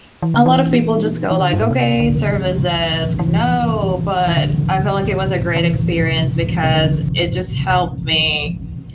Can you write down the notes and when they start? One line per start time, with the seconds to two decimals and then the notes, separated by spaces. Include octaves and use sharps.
0.23 E3
0.34 D3
0.46 E3
1.31 E3
1.40 D3
1.53 G2
1.61 A2
1.71 C3
2.00 D3
3.19 E3
4.27 E3
4.37 D3
5.56 E3
6.64 C3
6.74 D3